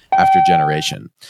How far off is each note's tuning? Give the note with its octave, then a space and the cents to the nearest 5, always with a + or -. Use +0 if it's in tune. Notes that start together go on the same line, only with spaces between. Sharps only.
G5 -30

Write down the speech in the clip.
after generation.